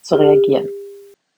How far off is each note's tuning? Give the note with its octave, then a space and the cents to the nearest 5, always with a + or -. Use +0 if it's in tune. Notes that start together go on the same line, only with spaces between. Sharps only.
G4 +35